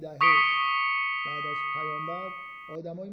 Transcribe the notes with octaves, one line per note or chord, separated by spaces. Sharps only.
C#6 D#6 B6 C#7 D7 G7